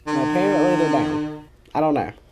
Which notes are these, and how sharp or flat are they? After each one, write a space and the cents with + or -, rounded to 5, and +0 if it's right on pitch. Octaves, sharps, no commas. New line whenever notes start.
D#3 -45